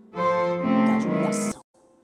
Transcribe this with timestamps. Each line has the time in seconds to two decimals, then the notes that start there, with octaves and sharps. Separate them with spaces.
0.13 F3 A4 C5
0.61 C3 A3 C4 C#4
1.03 D#3 F#3 G#3 B3 E4